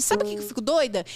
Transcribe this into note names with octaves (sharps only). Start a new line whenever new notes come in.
G#3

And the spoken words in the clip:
sabe o que eu fico doida?